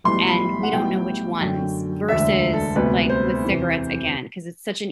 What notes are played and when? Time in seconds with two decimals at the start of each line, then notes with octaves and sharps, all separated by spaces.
0.04 B1 A2 E3 G3 B3 C6
0.27 B5
0.63 F#5
0.72 B1 A2 G3 B3 G5
1.40 F#2 D3 F#3 A3
2.08 E1 D2 D3 E5
2.53 A4
2.76 D2 C3 G3 B3 B4
3.09 C5
3.44 E2 C3 E3